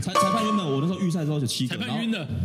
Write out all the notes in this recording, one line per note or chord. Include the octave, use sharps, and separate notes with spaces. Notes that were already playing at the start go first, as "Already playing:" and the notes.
D5 C#6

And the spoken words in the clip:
裁裁判原本我那时候预赛的时候有七个，裁判晕了，